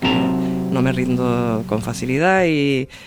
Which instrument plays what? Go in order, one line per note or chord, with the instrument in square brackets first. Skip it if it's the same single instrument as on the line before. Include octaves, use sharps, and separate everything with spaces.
[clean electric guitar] C3 F#3 C4 A5 A#5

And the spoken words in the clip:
Que no me rindo con facilidad y